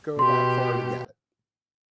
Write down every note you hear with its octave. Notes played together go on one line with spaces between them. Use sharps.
B2 G4 C6